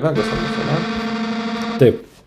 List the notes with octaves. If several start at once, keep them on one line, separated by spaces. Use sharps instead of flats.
A3 A#3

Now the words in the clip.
Vegaso mūsų, ne? Taip.